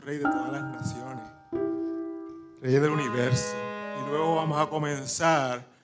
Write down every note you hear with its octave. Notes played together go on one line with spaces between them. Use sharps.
D4 D#4 G5 F6
E4 G4
G#3 D#6
B4
D5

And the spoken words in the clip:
Rey de todas las naciones, Rey del universo. Y luego vamos a comenzar